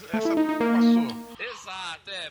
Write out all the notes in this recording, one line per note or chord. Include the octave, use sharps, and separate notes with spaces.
A3
E4
D#4
D#4
A#3